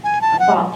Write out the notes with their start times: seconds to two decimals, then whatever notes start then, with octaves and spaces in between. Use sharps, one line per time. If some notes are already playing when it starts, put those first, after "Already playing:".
0.04 G#5
0.21 A5
0.39 F#5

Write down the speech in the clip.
a thought